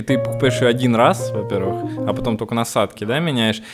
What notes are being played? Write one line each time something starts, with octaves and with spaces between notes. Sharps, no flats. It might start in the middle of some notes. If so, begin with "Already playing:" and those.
A#2 C#5
A#2
A#2
D#5
A#2 C#5
A#2
A#2
A#2
A#2 C5
A#2 A#4
A#2 A4
A#2 F4
A#2 D#4
A#2 C4
A#2